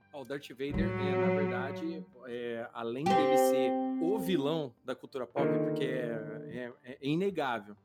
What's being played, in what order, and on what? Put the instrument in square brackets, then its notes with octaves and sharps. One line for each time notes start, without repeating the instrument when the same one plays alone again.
[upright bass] A2 G3 [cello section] F#3
[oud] C4 G4
[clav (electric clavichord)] D3 D#3 A#3 D#4 F4 A#4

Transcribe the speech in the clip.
O Darth Vader, é, na verdade, é, além dele ser o vilão da cultura pop, porque é, é- é inegável.